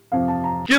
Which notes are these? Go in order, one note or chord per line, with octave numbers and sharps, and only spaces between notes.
F2 C3 F3 F5
A5
A#5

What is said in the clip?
que